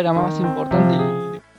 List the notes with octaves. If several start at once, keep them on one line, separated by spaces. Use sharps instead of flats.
D#3
C4
C3 F3
G#4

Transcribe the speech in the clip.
era más importante el,